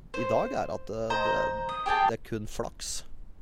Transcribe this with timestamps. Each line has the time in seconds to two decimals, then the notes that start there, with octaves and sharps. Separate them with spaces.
0.14 C5
1.10 C5 D#5 A#5
1.69 D#6
1.86 G4 G#4 G5 A5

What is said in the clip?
i dag er at eh, det, det er kun flaks.